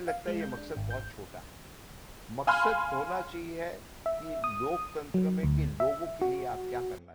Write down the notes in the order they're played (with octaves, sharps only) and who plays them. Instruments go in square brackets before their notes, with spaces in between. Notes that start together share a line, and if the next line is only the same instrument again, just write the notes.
[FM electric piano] F5
G#3
G6
D4
G#1
G6
[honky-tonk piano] F5 G#5 B5 C6 F6
[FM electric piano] E5
D#6
F#3
D2
E5
F#4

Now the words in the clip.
लगता है यह मकसद बहुत छोटा है। मकसद होना चाहिए कि लोकतंत्र में, कि लोगों के लिए आप क्या करना